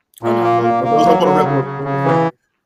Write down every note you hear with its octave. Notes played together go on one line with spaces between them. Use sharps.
A#2
A#3
A#3
A#3
F#3
F#3
C#3
C#3
C#3
E3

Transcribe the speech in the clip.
Oh no. No, I was about to wrap up the whole thing.